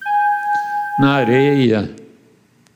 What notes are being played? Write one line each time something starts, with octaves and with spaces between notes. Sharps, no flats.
G#5 G6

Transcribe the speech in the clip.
na areia.